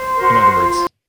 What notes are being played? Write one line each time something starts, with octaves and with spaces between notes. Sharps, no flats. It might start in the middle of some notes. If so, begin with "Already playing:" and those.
Already playing: C5 C6
F#4 A#4
F4